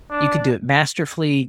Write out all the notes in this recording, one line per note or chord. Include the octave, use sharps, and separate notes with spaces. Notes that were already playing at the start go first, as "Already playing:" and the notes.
D4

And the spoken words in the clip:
You can do it masterfully.